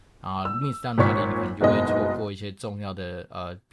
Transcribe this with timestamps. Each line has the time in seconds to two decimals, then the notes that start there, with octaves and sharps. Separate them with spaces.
0.45 E6
0.98 G#1 A#2 C#5 C#6 B6
1.61 F#1 G#2 B2 G#3 D#5